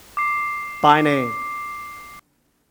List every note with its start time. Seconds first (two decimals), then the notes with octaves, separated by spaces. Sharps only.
0.17 D6 C7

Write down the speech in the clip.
by name.